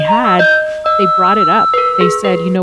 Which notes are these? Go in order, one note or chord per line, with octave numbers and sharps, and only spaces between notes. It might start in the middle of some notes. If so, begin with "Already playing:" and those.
Already playing: D#5
A#5
E6
D#5 G6
D#5 E6
B4
A#4
G#4
B4